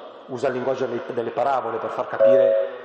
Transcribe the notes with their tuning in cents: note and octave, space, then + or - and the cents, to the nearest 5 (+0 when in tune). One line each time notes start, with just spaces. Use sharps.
C#5 -20 E5 -25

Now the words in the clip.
usa il linguaggio delle parabole per far capire